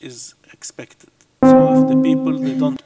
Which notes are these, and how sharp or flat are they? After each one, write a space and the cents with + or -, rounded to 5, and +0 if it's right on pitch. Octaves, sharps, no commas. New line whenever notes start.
D#3 +0 C4 +0